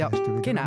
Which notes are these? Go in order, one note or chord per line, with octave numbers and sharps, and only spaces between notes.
G4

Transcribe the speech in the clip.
Ja, hast du wieder genau.